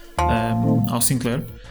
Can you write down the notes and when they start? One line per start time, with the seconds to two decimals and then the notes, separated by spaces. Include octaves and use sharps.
0.18 D#2 F3
0.63 D#3 A3 C4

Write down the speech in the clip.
um, ao Sinclair.